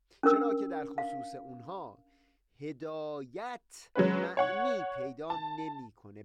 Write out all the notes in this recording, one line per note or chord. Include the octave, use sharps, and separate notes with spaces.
C#4 D4 A#4 E6
F5
F#3 G#3 C#4 B4
C#5 F#5 C#6
A5